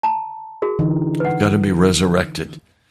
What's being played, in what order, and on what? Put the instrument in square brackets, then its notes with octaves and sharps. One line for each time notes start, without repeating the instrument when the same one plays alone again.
[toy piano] A5 A#5
F#4 G#4 A#4
[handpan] D3 E3 D#4
[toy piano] B4 F#5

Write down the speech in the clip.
We've got to be resurrected.